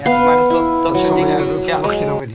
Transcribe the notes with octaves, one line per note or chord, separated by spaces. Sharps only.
B3 F5
E4
F#3
F#3
G#3